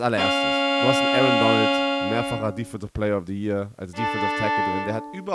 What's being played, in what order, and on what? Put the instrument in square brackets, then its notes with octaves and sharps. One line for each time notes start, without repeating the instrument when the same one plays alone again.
[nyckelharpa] C#4 F5
[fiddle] D4 A4